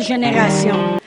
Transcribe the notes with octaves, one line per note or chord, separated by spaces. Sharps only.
C#3
D#3 G3
F3